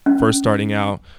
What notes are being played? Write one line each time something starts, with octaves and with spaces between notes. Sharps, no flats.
C#4